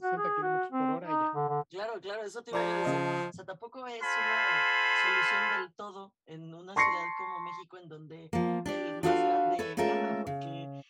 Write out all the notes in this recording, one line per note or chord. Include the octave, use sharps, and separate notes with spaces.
F#4
G#4
F#4
C4
D#4
D3
D3
F3 D5 A#5 G#6
C#3 D#5 A5
F4 A4 C5 F5 G#5 B5
A5 C6 C#6 A#6 C7 C#7
F3 A#3
D4 G4 D5
D4 F4 F#4 A4 B4 F5
A4 B4 C#5 E5
G#3 A3 C#4 F4 A#4 E5
C#3